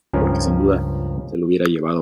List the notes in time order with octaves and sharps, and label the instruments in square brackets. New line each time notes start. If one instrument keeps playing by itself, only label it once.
[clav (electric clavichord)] C#2 G2 F3 C#4 A#4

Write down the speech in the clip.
porque sin duda se lo hubiera llevado.